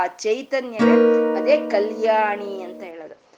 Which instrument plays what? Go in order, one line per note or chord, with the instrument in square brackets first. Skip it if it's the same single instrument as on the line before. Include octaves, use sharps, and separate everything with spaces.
[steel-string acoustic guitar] A#3 C#4 D#4 A#4 B4